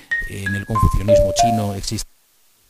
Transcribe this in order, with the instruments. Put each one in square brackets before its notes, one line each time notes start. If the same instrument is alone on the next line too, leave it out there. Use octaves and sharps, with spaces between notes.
[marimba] A#6
G#6
C6
D5
F5